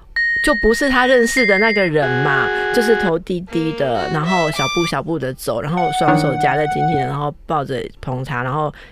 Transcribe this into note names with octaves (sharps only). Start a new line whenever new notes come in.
A#6
C7
F#4 G#4
A#3
F#4
E5
D6
F#5
D#3 D4 C#5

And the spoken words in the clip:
就不是他认识的那个人嘛，就是头低低的，然后小步小步的走，然后双手夹在紧紧的，然后抱着捧茶，然后